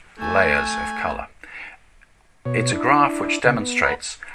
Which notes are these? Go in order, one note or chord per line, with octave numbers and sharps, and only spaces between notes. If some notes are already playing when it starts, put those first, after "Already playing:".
A3 G#5
B2 C#5
D4 E4
C#3
B3
B4 F#5 A#5 B5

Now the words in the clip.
layers of colour. It's a graph which demonstrates